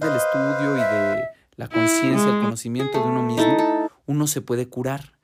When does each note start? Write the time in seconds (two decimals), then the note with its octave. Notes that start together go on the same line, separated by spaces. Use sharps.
0.01 B4 C5 D#5 F5
0.78 E5
1.72 E4
2.13 G#3
2.79 G#4
2.94 A3
3.37 D#4 E4 A4
3.58 A4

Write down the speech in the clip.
del estudio y de la conciencia, el conocimiento de uno mismo, uno se puede curar.